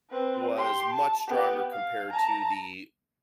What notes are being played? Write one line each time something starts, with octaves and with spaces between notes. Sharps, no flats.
C4 B4
G4 C6
A5
B3 G4
F5
A5 A#5